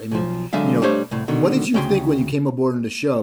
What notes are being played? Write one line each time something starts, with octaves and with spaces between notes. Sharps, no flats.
B1 F3
D3 F#3 G#3 E5 F5
G3 A3 D4 G4 C5 C#5
C2 A2
B2 D3 D#3
D2 C#3 G5 A#5 C6